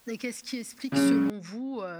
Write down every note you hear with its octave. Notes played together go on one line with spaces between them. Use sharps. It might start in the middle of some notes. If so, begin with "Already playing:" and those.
A#2 C#3 F#3 C#4